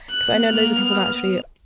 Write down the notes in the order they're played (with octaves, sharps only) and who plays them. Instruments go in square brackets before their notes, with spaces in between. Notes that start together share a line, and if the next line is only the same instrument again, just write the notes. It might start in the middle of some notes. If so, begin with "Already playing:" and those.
[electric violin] F#6
[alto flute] B3
[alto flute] A#3 [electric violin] F6
[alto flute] B3